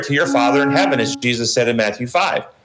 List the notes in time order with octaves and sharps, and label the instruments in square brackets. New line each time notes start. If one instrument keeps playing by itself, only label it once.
[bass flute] C#4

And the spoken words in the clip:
to your Father in heaven, as Jesus said in Matthew 5.